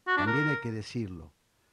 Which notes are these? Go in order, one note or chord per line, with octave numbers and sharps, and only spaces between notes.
F#4
D4
A#4